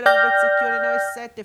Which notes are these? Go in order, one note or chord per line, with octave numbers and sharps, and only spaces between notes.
D5 G5 F6 G6 A#6